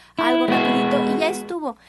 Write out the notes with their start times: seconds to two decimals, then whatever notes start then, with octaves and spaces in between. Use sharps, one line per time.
0.19 E4
0.48 G#3 B3 F#4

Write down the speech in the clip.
algo rapidito y ya estuvo.